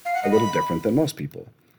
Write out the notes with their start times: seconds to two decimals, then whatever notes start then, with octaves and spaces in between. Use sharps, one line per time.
0.05 F5
0.14 F#5
0.23 D#5
0.32 B5